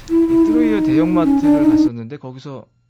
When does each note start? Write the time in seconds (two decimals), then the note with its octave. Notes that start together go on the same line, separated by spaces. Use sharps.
0.10 E4
0.28 E4
0.47 D#4
1.23 C#4
1.42 D4
1.61 D#4